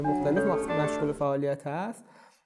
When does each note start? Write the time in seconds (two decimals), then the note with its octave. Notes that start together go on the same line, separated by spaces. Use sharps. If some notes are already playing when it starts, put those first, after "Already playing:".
0.04 F#3 D4
0.20 C#3
0.36 C#4 A4 C#5
0.47 G4
0.52 A3 A4
0.63 G4
0.68 D4 F#4
0.84 A3 G4
0.99 B4